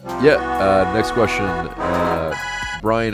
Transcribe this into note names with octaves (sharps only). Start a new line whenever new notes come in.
C3 F3 G3
E3 B3 F#4
F#3 G#3 B3 C4 D#4 E4
G#5 B5 F#6